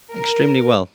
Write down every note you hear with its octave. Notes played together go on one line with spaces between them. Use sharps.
A#4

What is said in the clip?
Extremely well.